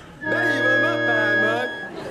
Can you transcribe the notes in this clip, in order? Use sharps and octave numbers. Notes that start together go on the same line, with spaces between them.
A#2 D#4 G#6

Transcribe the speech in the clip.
Behívom apámat.